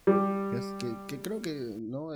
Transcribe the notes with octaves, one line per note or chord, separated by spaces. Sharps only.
G3 G4